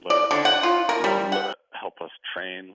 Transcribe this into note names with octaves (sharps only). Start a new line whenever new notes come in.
D5
D3
F#5
F4
A#4
G3
F#5